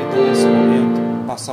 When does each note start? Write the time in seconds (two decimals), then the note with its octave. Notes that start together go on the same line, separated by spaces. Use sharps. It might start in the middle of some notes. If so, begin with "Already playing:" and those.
Already playing: D3 F3 A#3 D4
0.12 G4